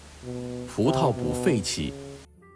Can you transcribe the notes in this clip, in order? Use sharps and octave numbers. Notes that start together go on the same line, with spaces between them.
B2
C3
B2
C#3